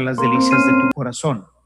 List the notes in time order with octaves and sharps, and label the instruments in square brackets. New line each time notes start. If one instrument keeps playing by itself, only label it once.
[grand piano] A#3 [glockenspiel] C6
[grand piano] C4
[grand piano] C#4 [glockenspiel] F6 C7 D#7
[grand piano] C4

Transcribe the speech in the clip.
las delicias de tu corazón,